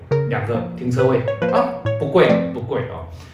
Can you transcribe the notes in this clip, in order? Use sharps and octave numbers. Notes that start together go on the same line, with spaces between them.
C#3 A#4
F3 A#3
C#3 B4
C#5
F3 A#3 B4
C5
C#5
A2 C#5
D#5
F3 A3 C4 D5